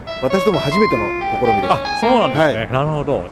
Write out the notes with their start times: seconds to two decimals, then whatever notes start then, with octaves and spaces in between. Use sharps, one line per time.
0.07 E5
0.30 C#5
0.54 E5
0.72 C6
0.90 F4
1.21 G4
1.45 G4
1.62 C#4
1.85 G#5
2.03 A#3
2.21 C4
2.35 E5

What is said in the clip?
私ども初めての試みです。あそうなんですね、はい、なるほど。